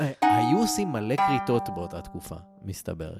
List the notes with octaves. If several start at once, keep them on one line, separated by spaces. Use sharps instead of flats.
D#4 F#5 G#5
G3 G5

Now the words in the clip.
היו עושים מלא כריתות באותה תקופה, מסתבר.